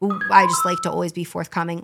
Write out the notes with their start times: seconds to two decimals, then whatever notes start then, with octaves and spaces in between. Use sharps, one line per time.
0.10 D#6
0.21 G#6
0.32 B5
0.43 C6
0.53 E6